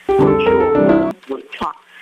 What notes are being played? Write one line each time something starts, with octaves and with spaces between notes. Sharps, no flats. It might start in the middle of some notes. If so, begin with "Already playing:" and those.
G4
F2 D3 G3
A4
F2 A#4
A4
C3 E3 G3 D4
E4